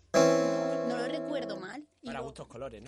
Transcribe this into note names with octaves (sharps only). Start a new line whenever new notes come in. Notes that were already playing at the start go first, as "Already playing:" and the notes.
E3 C4 C#4